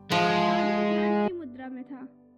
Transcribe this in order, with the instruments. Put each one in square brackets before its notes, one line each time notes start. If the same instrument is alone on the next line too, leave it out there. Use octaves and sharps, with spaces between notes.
[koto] F3 [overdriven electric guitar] G#3